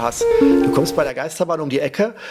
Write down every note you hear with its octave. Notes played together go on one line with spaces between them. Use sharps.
A#4
A4
C#4
F4
G4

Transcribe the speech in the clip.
hast. Du kommst bei der Geisterbahn um die Ecke